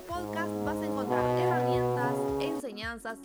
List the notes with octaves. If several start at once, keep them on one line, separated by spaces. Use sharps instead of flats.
G#2
B2
B2
C#3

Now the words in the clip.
podcast vas a encontrar herramientas, enseñanzas